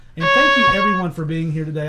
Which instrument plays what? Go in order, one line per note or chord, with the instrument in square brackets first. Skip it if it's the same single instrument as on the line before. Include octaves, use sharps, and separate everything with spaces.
[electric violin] C#5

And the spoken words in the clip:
And thank you everyone for being here today.